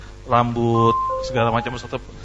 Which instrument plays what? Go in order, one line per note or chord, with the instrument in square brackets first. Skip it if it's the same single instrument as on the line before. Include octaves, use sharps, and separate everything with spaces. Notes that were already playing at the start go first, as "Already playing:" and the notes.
[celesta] C6
C5
G#5
G6